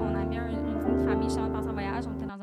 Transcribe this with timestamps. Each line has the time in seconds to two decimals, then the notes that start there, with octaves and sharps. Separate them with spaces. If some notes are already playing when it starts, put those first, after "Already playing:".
Already playing: F1 D#2 D#3 A3 F4
0.52 D4
0.64 D#4
0.74 F4
0.84 F1 D#2 D#3 A3 G4
1.08 A4